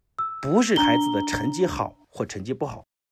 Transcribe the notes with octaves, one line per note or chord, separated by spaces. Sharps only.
E6
D4 A#5 G7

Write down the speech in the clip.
不是孩子的成绩好或成绩不好，